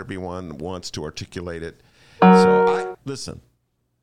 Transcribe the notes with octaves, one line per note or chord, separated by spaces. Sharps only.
F#3 A#4